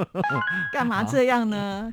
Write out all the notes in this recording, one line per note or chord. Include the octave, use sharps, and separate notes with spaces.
G#5
F6
C6
F#6
G#6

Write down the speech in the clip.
干嘛这样呢？